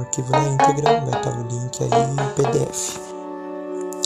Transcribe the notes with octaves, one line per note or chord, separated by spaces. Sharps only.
D#4
C#4
A#3
G#3
A#3
G#3
A#3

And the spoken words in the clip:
arquivo na íntegra, vai estar o link aí, o PDF.